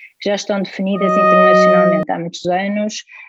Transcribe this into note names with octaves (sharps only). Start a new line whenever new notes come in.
F#3 D#5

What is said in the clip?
que já estão definidas internacionalmente há muitos anos